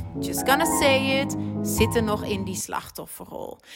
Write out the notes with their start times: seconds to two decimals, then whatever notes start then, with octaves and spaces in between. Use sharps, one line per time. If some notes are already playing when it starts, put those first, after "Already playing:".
Already playing: E2
0.14 C#3 F#3 A3 C#4
0.37 E3 F#5 G#5
0.49 G5 A5
0.61 A3 C4 D#4 G#5 A#5
0.72 A#5 C6
0.84 G#2
1.07 D#3 G3 C4
1.31 G#2
1.55 E3 G#3
1.77 E2 A#5 C6
2.01 C3 E3 A3
2.25 G#2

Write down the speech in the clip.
just gonna say it, zitten nog in die slachtofferrol.